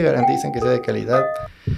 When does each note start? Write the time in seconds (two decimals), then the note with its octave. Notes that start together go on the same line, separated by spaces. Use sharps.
0.19 F#5 G5
0.62 A4
1.13 D#5 F5 D#6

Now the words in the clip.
garantizan que sea de calidad